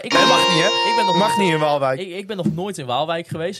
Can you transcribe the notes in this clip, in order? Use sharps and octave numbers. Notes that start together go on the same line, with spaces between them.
C#4 F4 A#4 C5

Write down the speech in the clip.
Ik ben nog mag no- niet, hè? Ik ben nog Mag nooit- niet in Waalwijk. Ik, ik ben nog nooit in Waalwijk geweest.